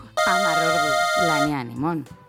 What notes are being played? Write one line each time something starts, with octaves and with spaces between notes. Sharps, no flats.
D#5 F5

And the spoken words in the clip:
amar ordu lanean, emon.